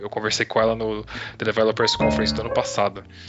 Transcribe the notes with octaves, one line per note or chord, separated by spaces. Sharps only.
A#5
D2 C#5 D#5 A#5 C7 D#7
C5 C#5